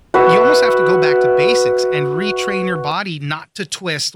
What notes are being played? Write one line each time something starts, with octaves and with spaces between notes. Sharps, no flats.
F#4 B4 E5